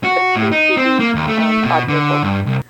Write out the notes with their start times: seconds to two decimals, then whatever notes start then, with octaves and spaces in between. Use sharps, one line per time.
0.04 F#4
0.36 A2
0.52 D#4
0.77 C4
1.00 A#3
1.15 D#2
1.27 A3
1.39 A3
1.63 B2
1.89 D3
2.23 G2
2.46 C2